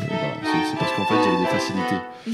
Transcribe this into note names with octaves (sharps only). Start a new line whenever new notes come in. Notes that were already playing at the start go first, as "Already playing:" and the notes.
Already playing: E5
D#4 A4
D#4 F#4 A4 G5
C4 E4 G4 A5
B3 D#4 F#4 A4
C4 E4 G4
B3 F#4 A4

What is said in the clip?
voilà, c'est parce qu'en fait, j'avais des facilités.